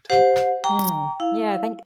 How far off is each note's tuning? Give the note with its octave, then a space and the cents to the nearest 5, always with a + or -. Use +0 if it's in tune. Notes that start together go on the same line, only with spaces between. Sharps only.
G4 +0 C5 +0 F#5 -35
G5 +0 A#5 +0 D6 -45
E4 +0 F5 +0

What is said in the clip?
tell. Mm, yeah, thank